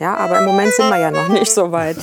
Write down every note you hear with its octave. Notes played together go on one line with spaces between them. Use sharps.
E4
E5
G5
B4
C4
F5
C#5
G4
A3